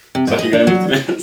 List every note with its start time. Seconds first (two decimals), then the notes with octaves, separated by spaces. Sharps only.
0.15 C3
0.27 G#2
0.39 D#5
0.53 D4
0.67 F#3